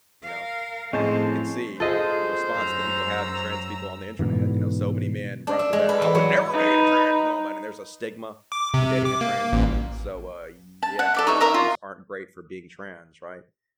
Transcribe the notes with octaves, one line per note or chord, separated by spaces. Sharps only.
A#4 F5
A2 F3 G#3 C4 C#4 C5 A5
F4 G#4 A4 C5 D#5
F#2 A#5 E6
G#2 B2 D3 E3
D4
E5
G#3
B4
E3
F#3
D#4 B4
D6
C3
D6
A#3
A1
A5
F#5
A4 D5 E5
D#4 C#5 E5
A#4 E5 A#5
F4